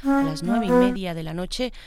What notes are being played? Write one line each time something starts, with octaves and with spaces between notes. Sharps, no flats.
C#4
A#3
B3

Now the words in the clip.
a las nueve y media de la noche.